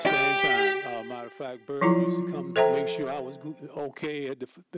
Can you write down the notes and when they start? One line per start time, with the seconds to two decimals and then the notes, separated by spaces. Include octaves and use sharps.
0.06 G4
1.81 F3 F#3 E4 F4 A#5
2.56 A4 C5 E5 G5 A#5